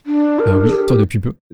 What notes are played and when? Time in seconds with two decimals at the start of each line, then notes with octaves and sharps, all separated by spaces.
0.06 D4
0.39 A#4
0.72 G4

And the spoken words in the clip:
Euh, oui, toi depuis peu.